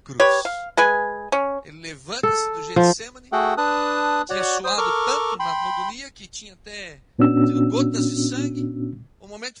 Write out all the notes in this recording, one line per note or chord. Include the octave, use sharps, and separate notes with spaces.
G4 B4 C#5
F5
G#3 B4 G#5
C#4
A4
F3
A3 F#4 G#4 A4 F#5 G5
D4 B4 A5 D#6 F#6
F#4 C#5 D5 F#5
C5 D#6
A4 A#4 C#6 D6 F6
G5 B5 C6
A#2 B3 C#4 D4 F#4 E6